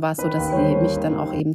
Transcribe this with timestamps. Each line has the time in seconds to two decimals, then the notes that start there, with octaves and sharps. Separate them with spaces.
0.18 D#3 B4
0.38 D#2
0.52 C#5
0.56 G3 C5
0.76 A#3
0.95 D#3
1.14 D#2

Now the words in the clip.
war es so, dass sie mich dann auch eben